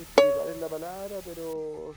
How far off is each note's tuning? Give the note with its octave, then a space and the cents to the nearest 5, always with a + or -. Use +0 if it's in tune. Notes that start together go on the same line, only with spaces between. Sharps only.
C#5 +15